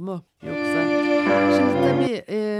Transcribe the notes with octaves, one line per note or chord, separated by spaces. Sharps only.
D4 F4 D5
G2
C#3 F4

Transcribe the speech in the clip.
mu yoksa şimdi tabii